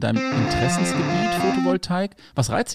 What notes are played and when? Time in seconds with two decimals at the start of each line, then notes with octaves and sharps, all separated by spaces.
0.16 C4
0.32 D3
0.47 F4
0.63 F3
0.78 C4
0.94 D3
1.09 F4
1.25 F3
1.40 C4 F5